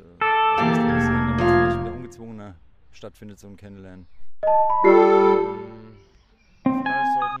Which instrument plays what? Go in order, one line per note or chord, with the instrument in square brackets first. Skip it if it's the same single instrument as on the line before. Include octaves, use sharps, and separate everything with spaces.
[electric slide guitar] A4 [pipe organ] D6
[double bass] E3 A#3 [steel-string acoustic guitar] G4 G#4 F5
[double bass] F1 [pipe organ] A#3 G#6
[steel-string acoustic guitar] F3 F5
[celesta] D#5 A5
B5
[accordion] G3 A4 [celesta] F4 G4 C7
[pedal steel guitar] C4
G#5
D#6